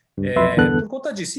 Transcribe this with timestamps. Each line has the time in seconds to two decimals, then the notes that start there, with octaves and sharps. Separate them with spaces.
0.17 C#2 G2
0.36 C2 F2 F#3 B4 E5 C6
0.57 E2 G2 D3 B3 A4 F#6